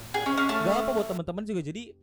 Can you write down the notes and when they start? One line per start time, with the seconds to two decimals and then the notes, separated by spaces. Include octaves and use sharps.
0.14 G#4
0.26 C#4
0.37 C#4
0.49 A3